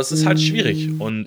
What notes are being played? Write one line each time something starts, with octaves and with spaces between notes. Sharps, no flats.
D#3
D#3